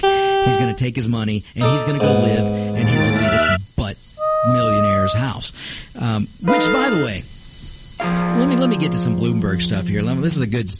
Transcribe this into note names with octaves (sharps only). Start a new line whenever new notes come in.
G4
D#4 A4 D5
G#2 B3
D#2 A6 D7
E5 F6 F#6
D#5
D#4 A4 B4 F5
F3 F4 G#4 F5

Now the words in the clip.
He's going to take his money and he's going to go live in his elitist butt millionaire's house. Um, which, by the way, let me let me get to some Bloomberg stuff here. This is a good